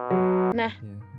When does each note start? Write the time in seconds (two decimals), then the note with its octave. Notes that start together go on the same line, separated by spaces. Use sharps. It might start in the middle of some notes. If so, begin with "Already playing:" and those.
Already playing: B2
0.10 F#3